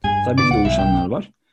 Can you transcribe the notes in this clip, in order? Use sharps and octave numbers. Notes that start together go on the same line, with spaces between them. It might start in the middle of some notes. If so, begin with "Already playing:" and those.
G2 G#5
D3 B3 D6
C#2 F#5
B1 E5
G5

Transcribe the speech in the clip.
Tabii ki de uyuşanlar var.